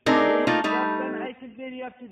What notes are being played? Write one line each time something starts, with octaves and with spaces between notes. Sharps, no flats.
A3 C4 D4 D#4 G#4 A#4
A3 A#3 D#4 F4
G3 A3 D#4